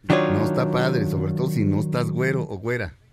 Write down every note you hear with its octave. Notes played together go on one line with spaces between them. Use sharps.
D#3 F#3 D4 D#4 F4 C#5